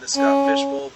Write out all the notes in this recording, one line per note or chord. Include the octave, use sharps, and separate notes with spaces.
C#4